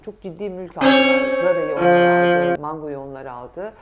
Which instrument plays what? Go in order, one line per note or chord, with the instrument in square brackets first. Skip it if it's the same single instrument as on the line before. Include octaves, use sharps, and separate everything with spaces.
[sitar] C4 C#5
[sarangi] F3